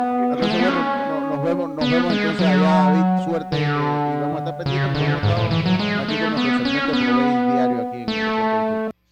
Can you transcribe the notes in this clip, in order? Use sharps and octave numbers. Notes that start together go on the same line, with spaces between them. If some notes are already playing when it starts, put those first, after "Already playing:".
Already playing: B3
G#3
A3
B3
C#4
B3
G#3
F#3
D3
C#3
D3
G#2
A2
E3
F#3
G#3
A3
B3
C#4
B3
A3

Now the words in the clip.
entonces, bueno, nos vemos, nos vemos entonces allá, David. Suerte eh, y vamos a estar pendientes como hemos estado aquí con nuestro segmento de Proveis diario aquí en Deportes y Punto.